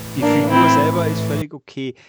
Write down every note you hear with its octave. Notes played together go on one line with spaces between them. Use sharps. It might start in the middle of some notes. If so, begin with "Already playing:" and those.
Already playing: A2 E3
A#3 D4
C4 E4